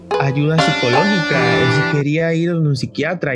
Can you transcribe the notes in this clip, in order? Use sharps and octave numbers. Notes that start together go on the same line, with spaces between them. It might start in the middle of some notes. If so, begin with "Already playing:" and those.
G#4 B4
G3 C#4 D4 F5
C#5 G#5 A5
E3 G4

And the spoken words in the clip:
ayuda psicológica o si quería ir a un psiquiatra.